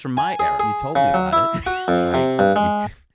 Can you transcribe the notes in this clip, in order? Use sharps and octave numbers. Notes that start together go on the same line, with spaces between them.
G#5
G#4
G#4
C#3
F#3
E4
F#4
F2
C3
G2
G#3